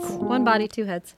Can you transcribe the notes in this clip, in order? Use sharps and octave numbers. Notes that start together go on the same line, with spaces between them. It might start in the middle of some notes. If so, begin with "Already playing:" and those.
Already playing: F4
G#3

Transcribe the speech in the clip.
cool. One body, two heads.